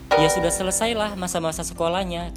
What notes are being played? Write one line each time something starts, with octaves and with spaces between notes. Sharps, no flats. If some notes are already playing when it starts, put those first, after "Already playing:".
G3 B3 A#4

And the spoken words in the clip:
ya sudah selesai lah masa-masa sekolahnya.